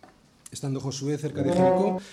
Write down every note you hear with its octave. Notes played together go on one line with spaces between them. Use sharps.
G2
F3
F#3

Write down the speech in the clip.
Estando Josué cerca de Jericó,